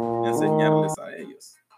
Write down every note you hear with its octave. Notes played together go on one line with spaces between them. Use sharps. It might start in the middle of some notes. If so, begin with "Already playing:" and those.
Already playing: A#2
D#3